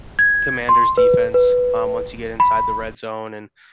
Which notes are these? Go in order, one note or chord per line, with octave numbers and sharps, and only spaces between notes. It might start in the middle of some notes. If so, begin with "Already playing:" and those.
G#6
C6
B4
B4
B5